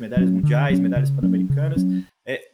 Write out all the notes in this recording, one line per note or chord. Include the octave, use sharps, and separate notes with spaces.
F#3 C#4
D3
F#3 C#4
C#3
F#3 C#4
C#3
F#3 C#4